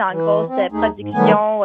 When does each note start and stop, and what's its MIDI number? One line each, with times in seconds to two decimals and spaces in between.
0.10 0.44 52
0.47 0.64 60
0.72 0.89 39
0.72 0.89 57
0.72 0.89 63
0.72 0.89 68
0.97 1.10 44
1.14 1.31 51
1.14 1.31 54
1.14 1.31 55
1.14 1.31 57
1.14 1.31 59
1.14 1.31 80